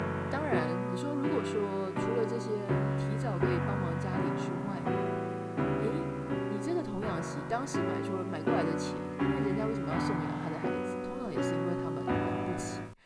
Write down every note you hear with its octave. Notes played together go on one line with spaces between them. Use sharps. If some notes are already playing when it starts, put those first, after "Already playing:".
Already playing: F#1 F#2 E3 A3
B2 F#3 B3
G2 E3 G3
B2 G3 D4
C#2 C#3 F#3
F#1 F#2 C#3 F#3 B3
E1 E2 C#3 G3
A2 E3 G3 B3 F#4
D2 C#3 G3 B3 E4
B2 G3 C#4
F#1 F#2 E3
A2 G3 C#4 E4
F#2 D3 F#3 B3 D4
D2 C#3 G3 C#4
E1 E2 D3
G2 F#3 B3
B2 F#3 C#4
A1 G2 E3 B3 F#4